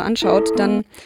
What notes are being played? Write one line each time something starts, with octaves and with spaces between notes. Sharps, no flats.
E4 A4
B3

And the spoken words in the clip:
anschaut, dann